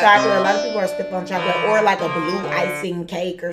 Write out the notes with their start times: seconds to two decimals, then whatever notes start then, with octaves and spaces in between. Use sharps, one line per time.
0.14 C3 D#5
0.44 D4
1.36 E3 F3
1.99 F3 A#3
2.43 D3